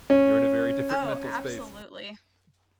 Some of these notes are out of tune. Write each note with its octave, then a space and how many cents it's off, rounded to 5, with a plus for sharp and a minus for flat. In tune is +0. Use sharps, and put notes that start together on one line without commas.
C#4 -10